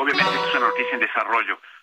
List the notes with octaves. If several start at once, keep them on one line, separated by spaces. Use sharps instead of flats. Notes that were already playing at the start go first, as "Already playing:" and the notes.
F#4
F#3
B4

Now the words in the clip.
Obviamente esto es una noticia en desarrollo.